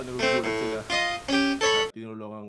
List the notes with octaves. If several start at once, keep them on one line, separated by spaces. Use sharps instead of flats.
A3 C4
A2
F4 D#5
C#4 G4
A4 C#5 B5